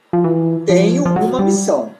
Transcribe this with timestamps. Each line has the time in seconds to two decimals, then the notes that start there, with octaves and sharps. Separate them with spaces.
0.13 F3
0.24 E3
0.70 F3
1.06 F3
1.16 F#3
1.39 G3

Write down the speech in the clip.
Tenho uma missão.